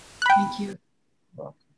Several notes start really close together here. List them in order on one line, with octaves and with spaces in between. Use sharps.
F#6 B5 G5